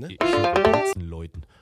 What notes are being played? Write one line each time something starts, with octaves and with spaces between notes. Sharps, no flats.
E3 F4
D3
F3
G3 G4
A3
D4